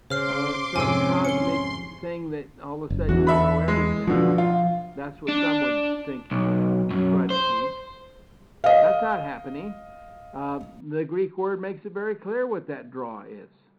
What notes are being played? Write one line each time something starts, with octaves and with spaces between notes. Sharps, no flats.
C#3 C5 C6 D6 F6 C7
F2 G#2 C3 C#4 G#5 E6
C6 C#7 G7
F#1
E2 E3 F#4
A4 E5 B5
G#3
B2 D3 F3
F4
D4
B1
F#2
C5
D#5 F5